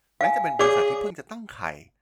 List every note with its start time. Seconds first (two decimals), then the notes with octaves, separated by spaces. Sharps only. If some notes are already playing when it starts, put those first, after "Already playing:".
0.21 F5 G#5
0.59 G#4 C#5 D5 D6